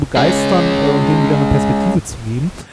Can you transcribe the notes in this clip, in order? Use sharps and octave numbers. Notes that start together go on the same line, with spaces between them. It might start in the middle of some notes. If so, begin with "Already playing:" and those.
G#3 C#4